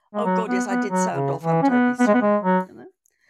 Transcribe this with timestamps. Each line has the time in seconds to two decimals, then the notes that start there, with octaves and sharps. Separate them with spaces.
0.15 G#3
0.25 F#3
0.48 B3
0.68 B3
0.91 F#3
1.13 C#3
1.42 E3
1.62 C#4
1.70 B3
2.00 B3
2.07 G#3
2.14 B3
2.22 G#3
2.44 F#3